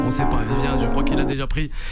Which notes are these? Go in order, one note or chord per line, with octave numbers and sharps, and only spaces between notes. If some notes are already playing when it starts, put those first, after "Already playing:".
Already playing: D3 C4 D4 D#4
D2
C#3
B3
C4
A#3 C#4
D4
F#3 D#4